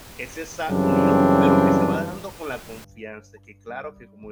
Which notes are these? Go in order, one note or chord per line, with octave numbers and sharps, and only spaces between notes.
F#2 C#3 E3 G3 C4 D4